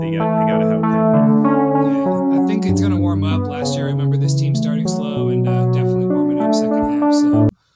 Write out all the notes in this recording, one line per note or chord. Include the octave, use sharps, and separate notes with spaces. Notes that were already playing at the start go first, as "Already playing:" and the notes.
Already playing: E3
A3
E3
A3
D3
C#4
C#4
F#3
F#3
G2
G2
B3
C#3
C#3
E3
A3
F#3
B2
F#3
F#4
D4
A3
D4
D4
A2